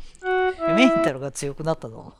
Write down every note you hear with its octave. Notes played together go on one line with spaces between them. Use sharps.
F#4 F#5
E4 E5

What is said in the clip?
メンタルが強くなったの？